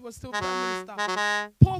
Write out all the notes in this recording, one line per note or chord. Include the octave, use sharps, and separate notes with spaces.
G#3
F#3
G#3
F#3
G#3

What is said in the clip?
was still prime minister? Poor